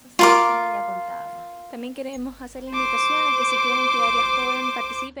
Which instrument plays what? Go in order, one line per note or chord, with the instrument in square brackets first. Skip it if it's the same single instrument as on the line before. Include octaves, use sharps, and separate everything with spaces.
[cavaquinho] F4 A#4 D6
[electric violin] C5 D6